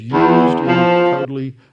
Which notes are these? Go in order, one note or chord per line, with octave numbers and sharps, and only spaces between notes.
E2
F3